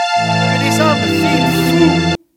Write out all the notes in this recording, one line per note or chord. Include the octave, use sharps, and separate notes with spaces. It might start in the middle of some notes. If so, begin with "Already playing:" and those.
Already playing: F5 A5
A2 E3
A2 E3 F5 A5
G2 E3
E2 C3 E3
F2 E3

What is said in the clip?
que des hommes vils, fous